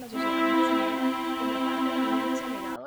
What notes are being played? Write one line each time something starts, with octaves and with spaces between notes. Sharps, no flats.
C4 E4
C4 E4